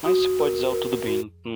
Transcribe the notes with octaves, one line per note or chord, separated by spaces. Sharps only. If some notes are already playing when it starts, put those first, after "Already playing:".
F#4 D#6
A#4
A#4
F#4